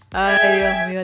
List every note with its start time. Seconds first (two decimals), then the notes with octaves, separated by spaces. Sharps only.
0.24 G#4 E5 G5 G#6 B6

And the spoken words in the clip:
Ay, Dios mío,